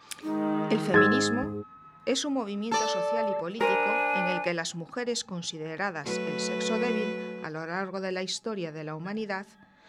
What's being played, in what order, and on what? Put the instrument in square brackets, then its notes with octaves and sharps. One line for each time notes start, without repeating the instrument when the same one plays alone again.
[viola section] D#3 G#3 [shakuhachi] D#4
[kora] G#2 [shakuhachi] G#4 [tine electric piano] E6 G#6 A6
[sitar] A4 D5
[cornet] D4 [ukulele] A#4 C5 [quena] G#5
[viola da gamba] F#3 A3 B4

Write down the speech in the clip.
El feminismo es un movimiento social y político en el que las mujeres consideradas el sexo débil a lo largo de la historia de la humanidad